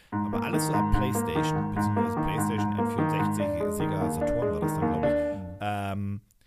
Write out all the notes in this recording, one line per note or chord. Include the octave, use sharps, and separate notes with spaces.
G#2
A#3
D#3
G#2
G#2
A#3
D#3
G#2
G#2
A#3
D#3
G#2
G#2
A#3
D#3
G#2
D4
G#3
D#3
D#2
D4
G#3
D#3
D#2
D4